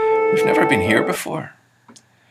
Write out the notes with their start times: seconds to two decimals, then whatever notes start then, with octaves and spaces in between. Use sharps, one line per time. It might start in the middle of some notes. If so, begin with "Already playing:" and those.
Already playing: A4
0.11 G#2
0.36 E3 B3
0.60 A2
0.84 G#3 B3 D4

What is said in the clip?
we've never been here before.